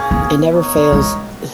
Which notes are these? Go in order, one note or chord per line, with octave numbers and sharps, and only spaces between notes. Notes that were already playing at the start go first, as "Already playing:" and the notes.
Already playing: A#3 C#4 G#4
B3
D#4 A#4 C#5
G#3